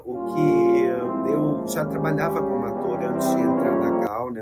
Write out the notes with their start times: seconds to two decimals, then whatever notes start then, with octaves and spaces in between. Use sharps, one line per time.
0.13 A#2 G3 A#3 C#4 F4
0.98 G#2 F3 A#3 C4 E4
1.42 C#4
1.84 C#2 C#3 G3
2.70 E2 C3 G3
3.12 C4 E4
3.55 F2 C3 G3 A#3 C#4 F4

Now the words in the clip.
O que eu já trabalhava como ator antes de entrar na Cal, né?